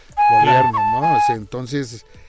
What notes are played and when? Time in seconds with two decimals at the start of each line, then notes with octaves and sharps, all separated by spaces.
0.17 G#5
0.46 A5
0.73 C#6
0.77 A5
1.02 G#5